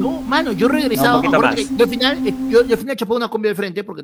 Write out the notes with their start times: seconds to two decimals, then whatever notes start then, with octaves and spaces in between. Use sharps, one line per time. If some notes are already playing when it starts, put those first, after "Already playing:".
Already playing: C4
0.58 C4
0.72 B3
0.86 C#4
0.99 C#4
1.13 C4
1.33 C4
1.39 C#4
1.67 C4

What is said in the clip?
No, mano, yo he regresado. No, yo al final, eh, yo, yo al final chapé una combi de frente porque